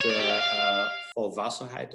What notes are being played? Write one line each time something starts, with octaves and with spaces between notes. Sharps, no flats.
C#5
D5
G4
F5